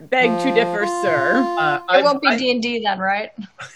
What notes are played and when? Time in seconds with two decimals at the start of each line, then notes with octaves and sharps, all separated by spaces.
0.21 F3
0.81 F4